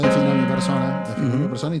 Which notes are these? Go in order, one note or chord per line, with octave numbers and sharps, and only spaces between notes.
F#3 G#3 C4